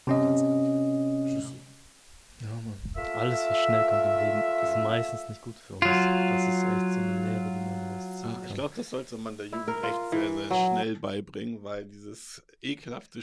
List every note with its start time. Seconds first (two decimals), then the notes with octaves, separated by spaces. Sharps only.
0.07 C3 C#4 D#5
2.97 A3 F4 A#4 E5
5.82 F#3 F4
9.53 E4
9.68 A#4
9.83 F4
10.12 E3
10.51 F#3